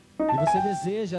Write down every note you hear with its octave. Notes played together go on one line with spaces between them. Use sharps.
D#4
A5
E5
G#5
G5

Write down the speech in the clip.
e você deseja